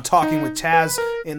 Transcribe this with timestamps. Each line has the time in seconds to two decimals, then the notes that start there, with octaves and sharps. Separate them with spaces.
0.23 D#4
0.73 B4
0.98 A#4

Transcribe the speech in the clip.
talking with Taz in